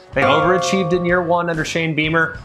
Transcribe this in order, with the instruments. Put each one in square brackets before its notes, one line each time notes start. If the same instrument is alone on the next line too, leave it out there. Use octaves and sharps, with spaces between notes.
[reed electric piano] C5 C#6 D6 [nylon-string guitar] F5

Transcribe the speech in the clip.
They overachieved in year one under Shane Beamer.